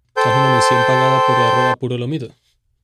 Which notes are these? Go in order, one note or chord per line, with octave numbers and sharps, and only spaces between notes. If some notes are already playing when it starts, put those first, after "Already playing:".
A4 C5 G5 G6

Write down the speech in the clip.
Esta es una mención pagada por arroba puro lomito.